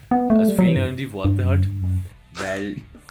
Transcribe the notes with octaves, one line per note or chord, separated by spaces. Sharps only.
B3
A3
G3
F#3
E3
G2
G2
F#2
G2
F#2